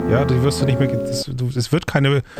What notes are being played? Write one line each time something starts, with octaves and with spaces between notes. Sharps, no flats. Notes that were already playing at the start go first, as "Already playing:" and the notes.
Already playing: E2 C3 F3 A3
B2 G#3 C#4